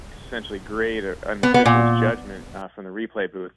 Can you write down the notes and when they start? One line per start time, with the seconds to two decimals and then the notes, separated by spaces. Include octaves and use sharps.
1.43 B3
1.54 B3
1.66 A#2